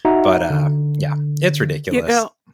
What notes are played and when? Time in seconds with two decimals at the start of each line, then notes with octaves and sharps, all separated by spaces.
0.05 D#4 F#4 E5 F#5 A#5
0.50 D3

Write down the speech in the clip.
But uh, yeah, it's ridiculous. You know,